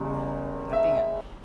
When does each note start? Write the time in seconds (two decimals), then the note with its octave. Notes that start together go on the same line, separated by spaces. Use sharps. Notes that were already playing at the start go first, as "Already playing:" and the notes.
Already playing: F#1 E2 C#3 G3
0.73 E5